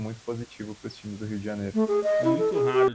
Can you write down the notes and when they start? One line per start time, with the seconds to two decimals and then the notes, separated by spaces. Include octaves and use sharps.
1.74 A3
1.88 G#4
2.04 D#5
2.25 E4
2.38 A4
2.53 G#4
2.73 G4